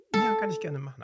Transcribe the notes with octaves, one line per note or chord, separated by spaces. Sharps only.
A4